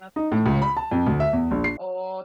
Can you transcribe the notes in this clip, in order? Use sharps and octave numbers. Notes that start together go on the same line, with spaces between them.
D#4
A2
C#2
B5
A5
F2
D2
E5
E2
A#1
C7